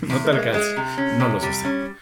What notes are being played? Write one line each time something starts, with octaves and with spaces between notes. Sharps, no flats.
E2
G#3
G#3
C3
C#4
C3
G3
C#4